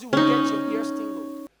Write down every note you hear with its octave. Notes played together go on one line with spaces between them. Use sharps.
C#4 D#4